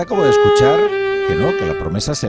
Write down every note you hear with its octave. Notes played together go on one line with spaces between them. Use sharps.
G#4
G4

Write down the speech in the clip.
acabo de escuchar que no, que la promesa se